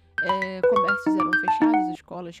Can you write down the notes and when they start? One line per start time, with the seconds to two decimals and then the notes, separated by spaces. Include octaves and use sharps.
0.18 G6
0.29 B5
0.42 B6
0.64 B4
0.76 C#6
0.89 F6
1.07 D#4
1.20 D6
1.33 G6
1.48 A5
1.62 D#4
1.74 F#5